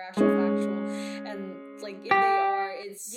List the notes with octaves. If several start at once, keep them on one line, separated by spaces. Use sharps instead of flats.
G#3 C#4
G4